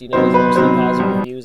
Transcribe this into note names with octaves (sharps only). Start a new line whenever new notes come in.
C3 D#3 F#3 B3 C5
B4
C3 D#3 F#3 B3 C5
B2 G3 B3